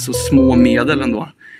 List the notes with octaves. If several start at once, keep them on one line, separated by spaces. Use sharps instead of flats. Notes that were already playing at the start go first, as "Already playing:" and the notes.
Already playing: B2
E2 B4
B2 C5
E4
B2 D4
E2
C4